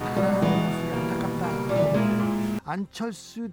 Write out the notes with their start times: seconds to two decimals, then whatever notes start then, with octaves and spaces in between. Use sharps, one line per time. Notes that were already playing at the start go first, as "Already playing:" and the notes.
Already playing: C#2 B2 G#3 B3 D#4
0.16 C#2 G3
0.42 B2 E3 G#3 B3 D#4
0.68 B2
0.93 G3 A#3
1.18 B2
1.43 G3 A#3
1.69 A#2 G3
1.76 E3
1.83 G3
1.94 G#3 A#3 E4
2.20 A#2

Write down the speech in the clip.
달아하는 모습이 안타깝다고 했는데요. 안철수